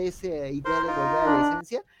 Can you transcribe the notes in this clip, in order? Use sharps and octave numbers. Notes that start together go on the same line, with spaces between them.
A#4 C5 C6
D#4 F4 A#4
D4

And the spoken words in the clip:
esa idea de volver a la esencia,